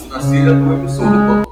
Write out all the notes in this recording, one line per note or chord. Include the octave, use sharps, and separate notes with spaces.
C#3
G#3